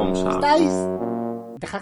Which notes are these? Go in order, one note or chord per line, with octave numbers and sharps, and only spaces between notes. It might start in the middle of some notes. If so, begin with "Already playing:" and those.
Already playing: F#2
F#2
A#2